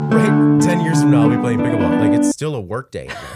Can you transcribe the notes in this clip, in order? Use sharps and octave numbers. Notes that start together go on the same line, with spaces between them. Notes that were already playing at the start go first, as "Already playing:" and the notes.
Already playing: D2
A3
D3
D2 A3
D3
A3
G2 B3
E3 D4
E4
B3 D4
G2 B3 D4